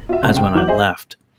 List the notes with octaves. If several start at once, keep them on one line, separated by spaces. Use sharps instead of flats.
F4 F#4 E5
F#1 C2
G5
E3 F#3 F#5 D6 G6 F#7
G#4 C5 D#5 E5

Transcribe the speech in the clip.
as when I left.